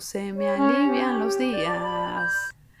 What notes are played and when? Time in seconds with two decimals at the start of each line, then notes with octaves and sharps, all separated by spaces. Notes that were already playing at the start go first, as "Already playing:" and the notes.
0.35 C#5
0.56 C#4
0.84 G4
1.52 D5
1.66 D5
1.81 B5
2.15 G6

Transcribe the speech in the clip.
se me alivian los días.